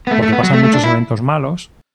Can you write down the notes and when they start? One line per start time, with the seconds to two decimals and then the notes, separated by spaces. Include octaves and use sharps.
0.07 B3
0.11 A3
0.22 A3
0.33 B3
0.43 F#3
0.53 A3
0.63 A3
0.74 D4
0.84 E4